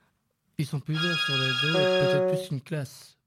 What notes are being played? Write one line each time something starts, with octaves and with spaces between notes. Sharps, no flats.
D#6 F6 G#6
F#3